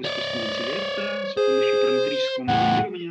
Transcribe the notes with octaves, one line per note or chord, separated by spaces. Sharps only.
C#5 D5
G#4 C5
E2 A2 F#5